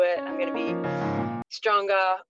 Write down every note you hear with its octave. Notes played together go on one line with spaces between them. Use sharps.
C#4
D#4
C#4
A#3
F3
C#3
G#2
A#2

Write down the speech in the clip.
it i'm going to be stronger